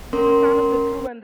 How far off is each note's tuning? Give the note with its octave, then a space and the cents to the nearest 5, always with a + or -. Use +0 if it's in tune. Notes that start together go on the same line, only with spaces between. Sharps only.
C#4 +0 A#4 +0 C6 +0